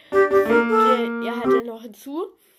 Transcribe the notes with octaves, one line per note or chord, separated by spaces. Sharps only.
D4 G4
D4 G4
A3
A#3 A#4
A4
C4 G4